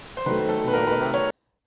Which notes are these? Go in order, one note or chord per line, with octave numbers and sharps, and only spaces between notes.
C5
D#3 F#3 A3 B4
A4
B4
A#4
B4
C#5